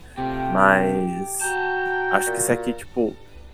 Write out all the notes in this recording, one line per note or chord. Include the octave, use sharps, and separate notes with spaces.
C3 A3 F4 G4 G5
F#4 G5 A5 A#5
A#2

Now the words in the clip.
Mas acho que esse aqui, tipo,